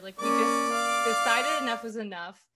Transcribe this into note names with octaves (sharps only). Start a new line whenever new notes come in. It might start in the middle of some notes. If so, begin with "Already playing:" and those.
A#3 C#4 D5 D6
F5